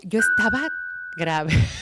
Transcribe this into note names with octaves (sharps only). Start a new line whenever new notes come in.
F#6 G6